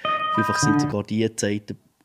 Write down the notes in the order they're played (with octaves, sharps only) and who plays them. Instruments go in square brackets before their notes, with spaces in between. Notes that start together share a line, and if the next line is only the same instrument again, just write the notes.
[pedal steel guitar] D#5
[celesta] B5 G6
[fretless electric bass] D3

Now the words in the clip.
vielfach sind sogar die Zeiten,